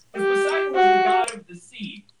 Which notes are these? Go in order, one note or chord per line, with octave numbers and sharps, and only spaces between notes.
G4
F#4